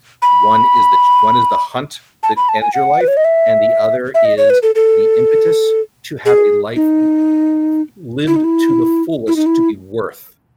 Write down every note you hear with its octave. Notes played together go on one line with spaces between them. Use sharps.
B5
A5
B5
A5
G#5
F#5
B4
C#5
D#5
E5
E5
D#5
C#5
B4
A4
A4
G#4
D#4
E4
D#4
E4
E4
D#4
E4